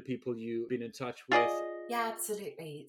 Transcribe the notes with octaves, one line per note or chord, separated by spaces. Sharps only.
F4 G#4 D5 D#5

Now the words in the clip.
people you've been in touch with? Yeah, absolutely.